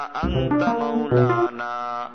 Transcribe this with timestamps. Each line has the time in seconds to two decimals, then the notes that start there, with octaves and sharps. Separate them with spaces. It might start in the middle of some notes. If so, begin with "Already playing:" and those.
0.23 C2
0.35 C3
0.51 D4
0.67 A#3
1.11 B2
1.29 F4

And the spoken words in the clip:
انت مولانا